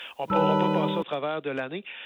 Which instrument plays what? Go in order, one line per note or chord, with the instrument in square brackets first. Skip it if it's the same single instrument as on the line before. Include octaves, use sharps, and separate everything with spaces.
[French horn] D#3 [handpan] G3 [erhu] B4 [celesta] C#5 A5 E6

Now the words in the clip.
on ne pourra pas passer au travers de l'année.